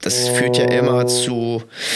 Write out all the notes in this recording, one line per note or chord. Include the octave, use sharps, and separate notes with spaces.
B2